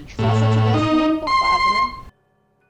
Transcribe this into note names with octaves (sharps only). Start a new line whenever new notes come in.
A2
D#4
C6